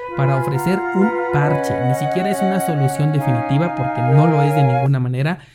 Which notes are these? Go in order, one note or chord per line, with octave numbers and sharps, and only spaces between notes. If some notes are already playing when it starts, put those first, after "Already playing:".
Already playing: B4
F4
G#5 B5
F4 F#5 A#5
B4
C#4 D#5 F#5
C#4
C#4
C#4
F#5
D#4 F5 G#5
D#4
A#4
C#5